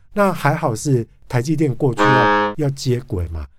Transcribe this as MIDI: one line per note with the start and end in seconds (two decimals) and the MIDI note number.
1.98 2.45 44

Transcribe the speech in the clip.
那还好是台积电过去要要接轨嘛。